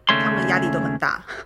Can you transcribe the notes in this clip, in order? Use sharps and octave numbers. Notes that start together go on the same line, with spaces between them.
D#2 C#3 A3 C#4 D4 C6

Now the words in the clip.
他们压力都很大，